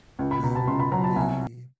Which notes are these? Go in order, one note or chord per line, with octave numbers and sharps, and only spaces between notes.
C#2
B5
B2 A#5
A5
C#2 C6
B5
F#3 A#5
A5
C2 G#5